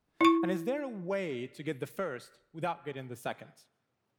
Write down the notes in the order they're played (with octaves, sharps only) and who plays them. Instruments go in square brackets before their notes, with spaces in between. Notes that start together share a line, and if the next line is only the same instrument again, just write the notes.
[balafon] E4 C#6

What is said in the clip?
And is there a way to get the first without getting the second?